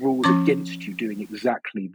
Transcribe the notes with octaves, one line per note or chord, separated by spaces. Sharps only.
F3 C#4 D6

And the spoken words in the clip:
rules against you doing exactly